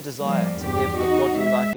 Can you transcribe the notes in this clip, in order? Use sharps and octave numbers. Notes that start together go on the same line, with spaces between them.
F3 G3 A#3
E2 G2 G4
D#4 F#4
G#3 E5